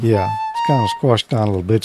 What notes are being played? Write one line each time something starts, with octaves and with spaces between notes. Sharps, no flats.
A5
A#5